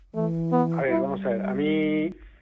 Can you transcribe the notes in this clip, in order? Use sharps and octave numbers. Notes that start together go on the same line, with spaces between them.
E3 A3
B3
G3 E4